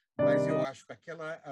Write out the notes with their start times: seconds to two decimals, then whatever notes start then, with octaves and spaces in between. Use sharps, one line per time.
0.19 C3 D#3 G3 D4 D5
0.49 D#4 D#5